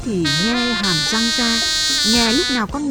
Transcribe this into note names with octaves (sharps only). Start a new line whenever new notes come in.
D#4
F4
D4
D#4
D4
B3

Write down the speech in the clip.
thì nhe hàm răng ra, nhe lúc nào con